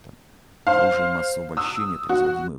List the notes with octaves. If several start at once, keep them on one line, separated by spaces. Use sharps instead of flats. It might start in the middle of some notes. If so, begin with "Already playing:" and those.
C5 F5
D#6 E6
F#4